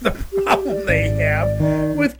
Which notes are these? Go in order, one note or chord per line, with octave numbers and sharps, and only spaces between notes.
G4
D5
G#1
D#3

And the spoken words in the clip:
the problem they have with